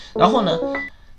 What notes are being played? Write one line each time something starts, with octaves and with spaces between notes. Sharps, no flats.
A3
C#4
B4
C#4
B6